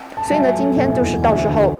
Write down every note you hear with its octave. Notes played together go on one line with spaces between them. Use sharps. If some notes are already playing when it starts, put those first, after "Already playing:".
A5
F#3 E5 G#5
A3
B2 E5 G#5
E2
D2 E5 G#5
D3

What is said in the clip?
所以呢，今天就是到时候。